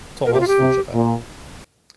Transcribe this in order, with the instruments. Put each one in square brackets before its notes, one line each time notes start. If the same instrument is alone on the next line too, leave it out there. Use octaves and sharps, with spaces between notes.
[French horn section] A#2 [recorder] A#4
[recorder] G4
F4
G4
[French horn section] C3
A#2